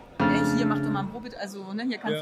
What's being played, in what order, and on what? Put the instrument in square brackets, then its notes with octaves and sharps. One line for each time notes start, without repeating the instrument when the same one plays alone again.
[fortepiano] F2 [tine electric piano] C#3 F6 A6 [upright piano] A3 [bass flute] D4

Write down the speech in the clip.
ja, hier mach doch mal ein Probet, also ne, hier kannst Ja.